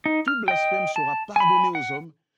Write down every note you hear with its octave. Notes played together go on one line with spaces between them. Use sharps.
D#4
F6
D#5 G5
A5
G#5 B5
F#5